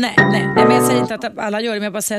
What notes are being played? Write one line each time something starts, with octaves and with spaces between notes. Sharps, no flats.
C#2 G3 B5 A#6
B2 D3 A4 D#5 F#5